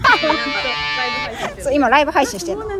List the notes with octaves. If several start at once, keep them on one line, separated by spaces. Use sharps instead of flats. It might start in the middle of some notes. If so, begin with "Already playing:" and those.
A4 D5